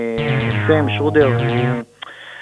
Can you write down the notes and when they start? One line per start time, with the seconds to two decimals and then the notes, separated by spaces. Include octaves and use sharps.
0.18 D3
0.28 C3
0.40 A#2
0.50 G#2
1.21 A#2
1.39 C3
1.49 A#2
1.57 C3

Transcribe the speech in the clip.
סם שרודר הוא...